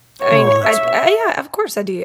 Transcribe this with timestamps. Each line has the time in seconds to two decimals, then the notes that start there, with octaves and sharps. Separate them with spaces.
0.22 C#5
0.63 E5